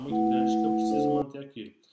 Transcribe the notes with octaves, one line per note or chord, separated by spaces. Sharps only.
A3 E4 B4 F#5
D4 A4 C5 F#5